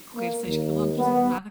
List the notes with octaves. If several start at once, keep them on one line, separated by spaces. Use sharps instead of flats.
A#3
D#2
B3